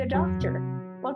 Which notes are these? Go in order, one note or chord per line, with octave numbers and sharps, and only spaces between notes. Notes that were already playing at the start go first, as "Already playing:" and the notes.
Already playing: F#2
E2 F#3
C3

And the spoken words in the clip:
a doctor. Well,